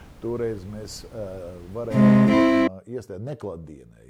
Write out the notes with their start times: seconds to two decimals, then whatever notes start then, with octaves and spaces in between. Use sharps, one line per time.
1.93 C3 G#3
2.31 C4 E4